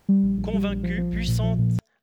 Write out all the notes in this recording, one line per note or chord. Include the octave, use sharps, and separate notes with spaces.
G3
A#1
A#1
G3
A#1
F3
F3
A#1
A#2
F3
A#2